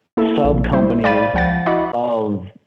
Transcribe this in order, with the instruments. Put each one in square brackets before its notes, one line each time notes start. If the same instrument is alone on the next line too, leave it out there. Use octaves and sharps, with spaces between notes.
[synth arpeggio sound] A#3 E4 A4
A#1
G3 E4 C5
D5 F5 G5 B5 A6 D#7
C#2 F3 F#5 G5 A6
E4 F#4 D#5 F#5 B5 D6